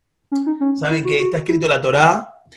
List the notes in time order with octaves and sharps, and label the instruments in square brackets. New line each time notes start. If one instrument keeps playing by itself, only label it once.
[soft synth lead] C#4
D#4
C#4
E4
F#4
F#4
E4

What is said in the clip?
Saben que está escrito en la Torá